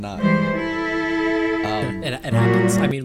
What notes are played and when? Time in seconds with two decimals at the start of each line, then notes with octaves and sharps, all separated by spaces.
0.18 E3 G3 G#3 C5
0.54 E4 A4
2.33 A#2 F#3 G3 A#3 F#4